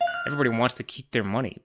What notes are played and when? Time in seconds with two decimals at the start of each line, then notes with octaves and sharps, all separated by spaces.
0.01 F5
0.07 F#6
0.14 F6